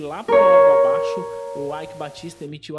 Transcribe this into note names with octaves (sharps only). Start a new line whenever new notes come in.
A#4 C#5